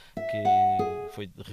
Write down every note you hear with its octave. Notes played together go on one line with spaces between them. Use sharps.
E5
F#5
G#4